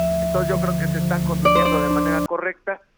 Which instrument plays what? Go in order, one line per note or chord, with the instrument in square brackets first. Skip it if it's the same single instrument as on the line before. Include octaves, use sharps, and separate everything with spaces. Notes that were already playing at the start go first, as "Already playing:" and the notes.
Already playing: [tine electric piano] D2 F3 [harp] E5
[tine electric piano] D2
D3
F3
D3
F3
D2
[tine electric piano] D4 [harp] D5
[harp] C5
[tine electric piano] D4 [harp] D5
[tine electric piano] D4